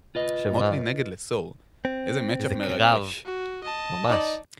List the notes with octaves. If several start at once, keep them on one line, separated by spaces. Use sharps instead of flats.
F4 B4 D#5
C4
F#4
D#5 A5
D#4 D5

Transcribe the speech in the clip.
שמה, מוטלי נגד לסור. איזה מצ'אפ איזה מרגש. קרב. ממש.